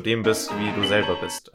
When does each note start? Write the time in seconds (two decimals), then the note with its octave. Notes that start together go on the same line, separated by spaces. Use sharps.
0.24 A#3 C#4 D#4 E4 A#4
0.48 F1 G#3 A#5 D#6
0.65 E2 G#3 D7 E7
0.81 C3 B3 D4 B6 F7 F#7
1.00 C#5 A5 A#5 G6 D#7